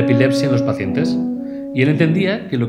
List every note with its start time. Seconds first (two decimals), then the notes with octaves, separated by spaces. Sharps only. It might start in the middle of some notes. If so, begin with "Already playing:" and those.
Already playing: C#4
0.83 F#2 E3 G3 B3
1.36 C#4
1.88 A2 F#3 A3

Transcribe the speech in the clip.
epilepsia en los pacientes. Y él entendía que lo